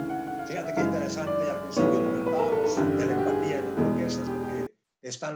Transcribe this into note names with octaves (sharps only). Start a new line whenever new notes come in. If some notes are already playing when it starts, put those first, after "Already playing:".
Already playing: D2 C#3 E3 F5
F#5
F#5
F5
E5
F#2 C#3 E3 G#3 F5
D5
B1 A2 E3 G3 B3 C#5
B4
A#4
A4
A4
A1 G2 D3 G4
F#4
G4
G#4
E2 B2 G#3
G4
G4